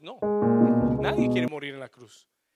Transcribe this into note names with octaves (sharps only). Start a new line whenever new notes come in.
G#3
A#2
B2
C#2
G#3
B2